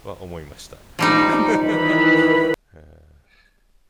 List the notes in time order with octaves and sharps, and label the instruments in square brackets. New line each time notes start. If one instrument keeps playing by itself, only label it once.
[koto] F3 G3 D#4
[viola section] D#3 E3 B5